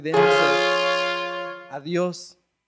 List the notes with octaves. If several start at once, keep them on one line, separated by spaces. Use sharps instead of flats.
F3 F4 G#4 C#5